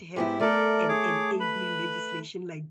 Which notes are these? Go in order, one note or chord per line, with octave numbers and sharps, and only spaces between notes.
G#2 B3 E4 G4
A3 A4 A#4 D5
G#4 C#5 D6
B4 B5